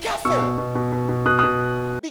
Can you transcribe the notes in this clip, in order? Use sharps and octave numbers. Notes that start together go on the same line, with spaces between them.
B2 C#6 E6
B2
B2
B2
B2
B2
B2 D#6 F#6
D#6 F#6
B2